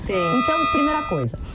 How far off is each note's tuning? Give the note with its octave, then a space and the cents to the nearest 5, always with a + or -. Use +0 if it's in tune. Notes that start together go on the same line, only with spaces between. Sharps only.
E5 +0 D#6 -25